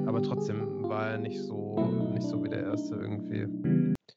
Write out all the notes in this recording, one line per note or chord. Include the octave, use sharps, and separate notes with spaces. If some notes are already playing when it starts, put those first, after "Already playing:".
Already playing: D3 G3 B3 G4
G4
G#4
G4
F4
B2 F#3 A3 E4
D#4
D4
D4
D#4
C#3 E3 G3 B3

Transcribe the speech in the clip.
Aber trotzdem war er nicht so, nicht so wie der erste irgendwie